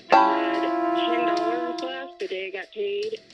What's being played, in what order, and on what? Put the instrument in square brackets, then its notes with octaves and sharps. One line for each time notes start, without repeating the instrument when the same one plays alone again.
[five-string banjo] C#4 G5 [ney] E4 [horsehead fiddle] F4 [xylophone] A5 B5